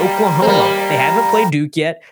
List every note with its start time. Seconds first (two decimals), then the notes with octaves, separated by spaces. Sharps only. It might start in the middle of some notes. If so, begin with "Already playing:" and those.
Already playing: G3 A#3
0.42 C4
0.47 G3 A#3